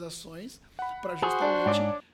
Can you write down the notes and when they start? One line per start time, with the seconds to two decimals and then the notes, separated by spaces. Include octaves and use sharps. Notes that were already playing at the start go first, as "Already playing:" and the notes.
0.79 F#5 B5
1.22 F#4 G#4 C5
1.42 D4
1.66 G#2 C#5 D5 D6